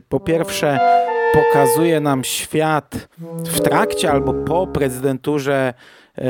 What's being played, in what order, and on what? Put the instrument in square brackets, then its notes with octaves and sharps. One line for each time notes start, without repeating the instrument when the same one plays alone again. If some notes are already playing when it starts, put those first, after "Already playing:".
[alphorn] G3
[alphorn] B3 [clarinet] F5
[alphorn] A#4 [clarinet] A5
[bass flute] E3
[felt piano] D4 B4 [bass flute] G#4
[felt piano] C#2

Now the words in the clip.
Po pierwsze, pokazuje nam świat w trakcie albo po prezydenturze